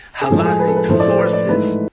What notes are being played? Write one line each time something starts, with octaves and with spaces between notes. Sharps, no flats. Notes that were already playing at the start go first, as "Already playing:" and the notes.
G#4
A2 F3 G#3 A4
G#4
B4
A4
B4
A2 F3 A3 C5
D5
C5
B4
D5
G#2 E3 A3 B4